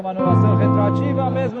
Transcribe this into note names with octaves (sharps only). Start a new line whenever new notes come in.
C4
A2 F3 A#3
C4